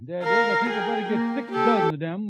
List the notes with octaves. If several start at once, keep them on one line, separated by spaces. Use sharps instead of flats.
A#4 F5
G#4 G5
A#3
G4 A4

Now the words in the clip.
That is, I think we better get six dozen of them.